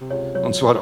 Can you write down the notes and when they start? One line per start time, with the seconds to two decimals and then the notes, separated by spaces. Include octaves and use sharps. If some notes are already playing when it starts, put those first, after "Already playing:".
Already playing: C3
0.11 C#2 C#5
0.35 F#3 C#5